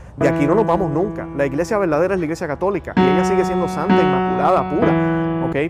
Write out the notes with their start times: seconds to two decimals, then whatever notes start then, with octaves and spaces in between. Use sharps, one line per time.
0.21 E3
2.97 F#3
3.90 F#3
4.82 E3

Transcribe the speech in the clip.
De aquí no nos vamos nunca. La iglesia verdadera es la iglesia católica y ella sigue siendo santa, inmaculada, pura ¿ok?